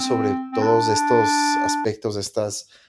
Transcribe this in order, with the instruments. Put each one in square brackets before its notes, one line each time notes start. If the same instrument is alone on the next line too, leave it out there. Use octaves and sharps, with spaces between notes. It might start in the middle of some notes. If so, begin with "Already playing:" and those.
Already playing: [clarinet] C4
C4
D4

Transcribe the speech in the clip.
sobre todos estos aspectos, estas